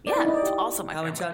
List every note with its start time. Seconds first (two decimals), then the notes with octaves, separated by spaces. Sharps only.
0.07 D5
0.16 E4
0.25 D#4
0.34 D5
0.43 G4